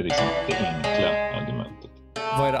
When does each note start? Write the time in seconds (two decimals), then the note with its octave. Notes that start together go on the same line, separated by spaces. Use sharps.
0.10 D3
0.18 E3
0.51 F#3
0.84 G#3
2.16 A3